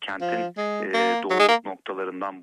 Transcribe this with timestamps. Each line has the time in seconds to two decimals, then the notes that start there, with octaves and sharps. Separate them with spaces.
0.21 F3
0.58 G#3
0.94 A#3
1.30 F#3
1.39 G#3
1.49 A#3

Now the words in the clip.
kentin e, doğu noktalarından,